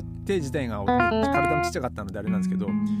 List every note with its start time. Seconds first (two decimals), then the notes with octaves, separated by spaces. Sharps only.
0.88 B3
1.00 F4
1.11 A3
1.23 C#4
1.34 F4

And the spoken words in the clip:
手自体がね体もちっちゃかったのであれなんですけど